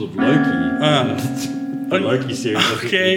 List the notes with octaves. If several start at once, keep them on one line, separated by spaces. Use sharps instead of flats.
A#3 C4 C#4 F6 G#6 A6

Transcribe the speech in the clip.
of Loki, Uh. and the Loki series Okay.